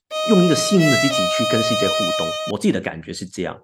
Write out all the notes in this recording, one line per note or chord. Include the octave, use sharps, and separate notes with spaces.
D#5
E5
D#5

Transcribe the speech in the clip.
用一个新的自己去跟世界互动。我自己的感觉是这样。